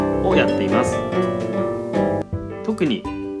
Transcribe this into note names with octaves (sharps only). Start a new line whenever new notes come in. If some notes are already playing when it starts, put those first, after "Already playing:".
Already playing: G2 E3 G3 C5 D5
G2 D3 F#3
A#2 F3 C#5 D#5
D5 E5
A#2 F#3 D5 E5
A#2 G3
G#2 E3 G3